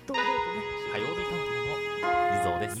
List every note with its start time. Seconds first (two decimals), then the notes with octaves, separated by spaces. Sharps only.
0.14 G#4 B4 A#5
2.03 F4 C6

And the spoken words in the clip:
堂々とね。火曜日担当の地蔵です。